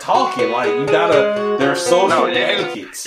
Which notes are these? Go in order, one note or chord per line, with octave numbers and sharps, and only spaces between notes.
F#4
B3
G#3
G#3
G#3
F#4
F3
B3
F3
B3
F4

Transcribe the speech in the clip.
talking. Like you gotta, there are social no, you, etiquettes.